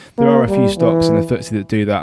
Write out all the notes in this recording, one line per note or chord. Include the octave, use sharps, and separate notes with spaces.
A#3
G3
E3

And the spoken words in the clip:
there are a few stocks in the FTSE that do that.